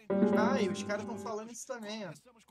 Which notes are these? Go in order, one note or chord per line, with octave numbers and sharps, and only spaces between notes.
G3
G#3
G3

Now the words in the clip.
Ah, e os caras estão falando isso também, ó.